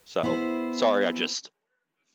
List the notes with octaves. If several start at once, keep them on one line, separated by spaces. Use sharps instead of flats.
B3 E4 G#4 C5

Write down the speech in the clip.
So sorry, I just